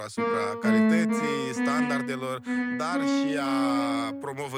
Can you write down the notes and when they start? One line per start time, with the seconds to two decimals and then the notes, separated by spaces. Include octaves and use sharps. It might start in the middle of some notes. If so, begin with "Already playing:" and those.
0.18 A#3
0.64 A3
1.09 A#3
1.55 B3
2.47 B3
2.92 C#4
3.38 C#4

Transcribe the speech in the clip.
asupra calității, standardelor, dar și a promovării